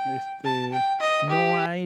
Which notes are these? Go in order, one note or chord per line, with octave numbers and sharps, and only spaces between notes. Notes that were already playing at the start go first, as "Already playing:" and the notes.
Already playing: G5
A5
G5
D#5
G4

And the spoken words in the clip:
Este, no hay,